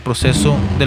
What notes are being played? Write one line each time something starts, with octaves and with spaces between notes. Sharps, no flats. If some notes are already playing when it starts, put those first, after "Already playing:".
E2 D3 E3
G#3 A3 D4
F#2 A2 G3
G#1